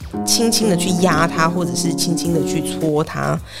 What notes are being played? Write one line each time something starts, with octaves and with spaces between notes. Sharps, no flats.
G#2
A#3
F3
G#2
C#3
F3
F3
C#3
D3
F#3
F#3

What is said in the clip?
轻轻的去压它，或者是轻轻的去搓它。